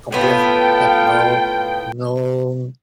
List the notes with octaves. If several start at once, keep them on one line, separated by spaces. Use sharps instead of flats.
A2 B3 F4 A4 G5